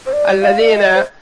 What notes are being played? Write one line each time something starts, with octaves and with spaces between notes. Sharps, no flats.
C5
D5
F5
D5
D#5
C5